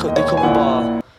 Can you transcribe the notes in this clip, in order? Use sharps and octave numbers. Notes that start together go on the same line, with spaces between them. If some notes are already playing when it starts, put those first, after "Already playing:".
Already playing: E1 D#2 D#3
D#5
C#5
G#5
A#1 A#2 A#3 E4 F#5